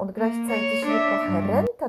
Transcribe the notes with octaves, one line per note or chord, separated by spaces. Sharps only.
A#3
C#5
D4 E5
G2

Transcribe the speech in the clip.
und gleichzeitig je kohärenter